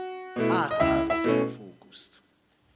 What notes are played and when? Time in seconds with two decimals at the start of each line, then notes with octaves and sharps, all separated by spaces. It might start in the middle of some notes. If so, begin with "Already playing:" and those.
Already playing: F#4
0.36 B2 A3 E4
0.71 D#5
0.80 C#2 E4 E5
1.10 E4 E5
1.24 B2 A3 C#4